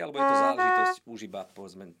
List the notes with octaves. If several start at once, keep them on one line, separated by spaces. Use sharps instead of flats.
C#4
F#4